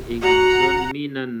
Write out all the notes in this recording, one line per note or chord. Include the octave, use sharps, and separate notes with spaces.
F#4 F#5 A#5